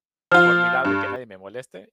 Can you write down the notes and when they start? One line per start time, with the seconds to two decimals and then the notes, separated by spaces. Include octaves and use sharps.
0.32 F3 F4 F6
0.85 G2